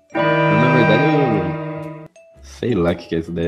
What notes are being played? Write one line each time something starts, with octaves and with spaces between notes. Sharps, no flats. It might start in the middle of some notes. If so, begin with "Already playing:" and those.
D#3 E4 D5 G5 B5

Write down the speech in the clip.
Eu, na verdade, eu. Sei lá o que, que é isso daí.